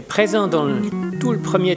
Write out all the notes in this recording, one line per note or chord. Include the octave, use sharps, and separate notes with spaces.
D#4 F4
A#3 F#4
F#3 G#3 G#4
F#3 F#4
F4
D#3 F#4
D#4